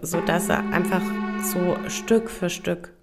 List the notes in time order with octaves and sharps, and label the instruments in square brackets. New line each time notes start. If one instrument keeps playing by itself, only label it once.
[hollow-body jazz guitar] G#3 G4 A5 [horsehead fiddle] A3 F#4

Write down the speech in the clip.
so dass er einfach so Stück für Stück